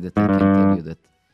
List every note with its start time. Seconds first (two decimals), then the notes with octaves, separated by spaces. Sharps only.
0.17 G#2
0.29 G2
0.41 G2